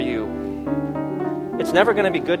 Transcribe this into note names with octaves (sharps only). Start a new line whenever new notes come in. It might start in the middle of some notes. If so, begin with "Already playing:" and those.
Already playing: D4 E4
B3
D3 C#4 D#4
C#4 D#4
F#3
F#4
D#4 F4
A#3 F4
E4
D#4 F4
F#3 E4
F4